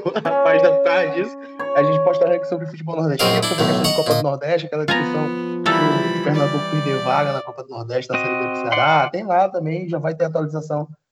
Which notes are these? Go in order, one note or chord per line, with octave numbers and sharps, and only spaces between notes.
C#4
C#5
A#1 F#2 C4 A#4 D#5 F5
D4 E4
B1 A2 A3
D#5 F#5 A#5 C#6
A#2 D#5
F3 B3 F4 G#5 A#5
E3 G3 A#3 E4 A4 B5
D5
C4 F#4 D#5
D5 F#5 C6